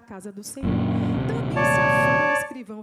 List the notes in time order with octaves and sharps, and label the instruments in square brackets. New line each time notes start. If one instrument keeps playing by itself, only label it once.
[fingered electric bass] F#2 A#2 D3
D#1 C3
[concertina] C#5 D5 A5